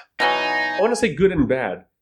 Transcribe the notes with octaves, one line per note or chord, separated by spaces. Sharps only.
B2 E3 F#3 D#4 G#5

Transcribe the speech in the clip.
I want to say good and bad.